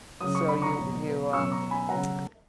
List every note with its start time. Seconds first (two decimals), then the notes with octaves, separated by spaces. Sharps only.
0.21 C#3 F#3 D#6
0.35 C#6
0.48 B5
0.62 A#5 C#6
0.76 B2 F#3
1.33 B2 F#3 C#6 E6
1.52 A#5 C#6
1.70 G#5 B5
1.89 C#3 F#3 F#5 A#5